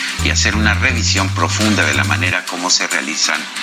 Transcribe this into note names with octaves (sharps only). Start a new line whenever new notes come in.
E2
E2
F2
F2
F#2
G2
G2